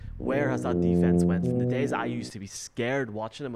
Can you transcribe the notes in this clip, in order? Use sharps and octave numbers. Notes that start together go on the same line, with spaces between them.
B1
F2
B2
B1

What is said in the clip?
Where has that defense went from the days I used to be scared watching them